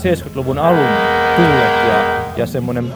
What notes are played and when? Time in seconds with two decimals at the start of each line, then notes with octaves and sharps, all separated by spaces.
0.60 G#3 A#3 B3 G5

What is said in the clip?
70-luvun alun tuulet ja, ja semmoinen